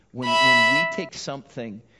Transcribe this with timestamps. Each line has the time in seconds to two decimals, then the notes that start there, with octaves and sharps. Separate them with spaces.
0.25 E5 B5